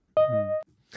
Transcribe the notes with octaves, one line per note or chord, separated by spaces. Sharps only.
D#5